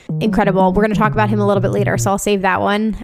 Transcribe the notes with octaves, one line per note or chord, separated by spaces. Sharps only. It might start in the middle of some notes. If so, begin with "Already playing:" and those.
D#3
F#3
E3
F#3
E3
C#3
A#2
A#2
B2
B2
A#2